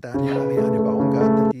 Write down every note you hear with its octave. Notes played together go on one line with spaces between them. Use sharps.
C#3
B4
A3
A3
C#3
A3